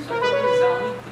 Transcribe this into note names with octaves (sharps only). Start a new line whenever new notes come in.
A#4
B4
C#5
B4